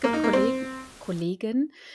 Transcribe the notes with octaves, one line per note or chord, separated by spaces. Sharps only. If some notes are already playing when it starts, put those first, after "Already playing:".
A#3
D#4
A#3
C4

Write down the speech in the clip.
gibt Kollegen, Kollegen,